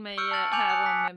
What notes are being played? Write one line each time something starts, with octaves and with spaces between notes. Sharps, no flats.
C#6 E6 F6 G6 C#7 D7
A5 F6 A6 F#7
G#5 D6 G6 C#7 F7 F#7
D#6 F#6 C#7
F#6 B6